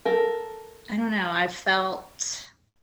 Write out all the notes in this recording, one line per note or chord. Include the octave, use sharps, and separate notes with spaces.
A4 A#4